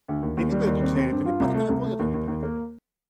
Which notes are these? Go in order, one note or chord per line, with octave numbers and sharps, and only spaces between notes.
D2
D#2
D#2
G3
D#2
C4
C4
G2
F4
C2
A3
C2
A3
D#2
D#2
D#2
A#3